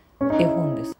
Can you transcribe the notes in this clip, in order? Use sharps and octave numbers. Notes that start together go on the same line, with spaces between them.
C#4
D#4
E4